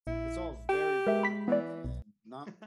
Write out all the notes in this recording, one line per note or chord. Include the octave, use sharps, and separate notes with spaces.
A#1 E4
G4 G5
G#3 A#4 E5
B5 B6
E3 B3 D5
B1